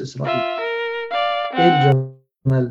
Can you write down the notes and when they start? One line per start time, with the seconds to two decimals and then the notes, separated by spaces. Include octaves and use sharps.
0.25 F4 E5
0.60 A#4
1.10 D5 F5
1.53 C4 F#5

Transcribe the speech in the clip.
إسرائيل. إيه الجمال